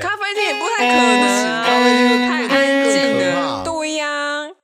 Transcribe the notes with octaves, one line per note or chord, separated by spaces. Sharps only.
G#4
B3
B3
C#4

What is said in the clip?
咖啡厅也不太可能、啊，咖啡厅会太安静了。对呀、啊。